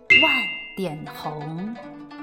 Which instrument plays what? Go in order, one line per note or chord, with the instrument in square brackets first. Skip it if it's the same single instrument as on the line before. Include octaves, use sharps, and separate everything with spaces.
[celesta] C7 E7 F7